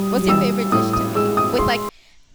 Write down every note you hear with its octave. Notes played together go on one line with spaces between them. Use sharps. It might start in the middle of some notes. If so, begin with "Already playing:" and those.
Already playing: G3 D#6
G3 E6
A2 D#6
D#6
G#3 E6
D#6
G#3 C6